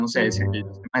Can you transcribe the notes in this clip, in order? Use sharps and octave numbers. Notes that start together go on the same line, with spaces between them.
F#3
A#2
G2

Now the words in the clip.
no sé, los temas